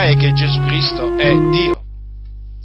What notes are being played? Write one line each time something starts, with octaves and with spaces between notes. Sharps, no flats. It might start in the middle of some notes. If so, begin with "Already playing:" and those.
Already playing: C#3
G#4
F#4
F4
D#3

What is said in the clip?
è che Gesù Cristo è Dio.